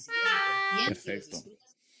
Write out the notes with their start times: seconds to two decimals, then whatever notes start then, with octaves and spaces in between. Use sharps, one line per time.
0.11 A#4
0.26 A4
0.32 G4